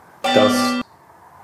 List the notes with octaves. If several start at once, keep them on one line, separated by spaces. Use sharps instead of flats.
B3 G4 C#5 D5 D6 F6 B6